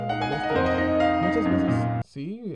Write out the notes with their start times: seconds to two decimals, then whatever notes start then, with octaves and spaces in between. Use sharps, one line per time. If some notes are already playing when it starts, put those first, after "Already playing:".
Already playing: G#3 F5
0.09 D#4 F#5
0.21 G#5
0.32 D#4 F#5
0.43 D#5
0.50 A#4
0.54 F2 C5
0.66 D#5
0.78 D#4 D#5
1.00 D#4 F5
1.23 D#4
1.45 F#2
1.68 A#2